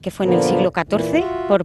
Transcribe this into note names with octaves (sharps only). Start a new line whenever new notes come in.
A#2 D3 F3 A#3 B3
A#2 E3
F4 F#4 E5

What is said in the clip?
que fue en el siglo XIV por